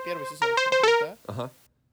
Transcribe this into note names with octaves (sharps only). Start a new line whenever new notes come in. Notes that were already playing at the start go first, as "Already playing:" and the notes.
Already playing: C5
A#4
C5
C5
A4
A#4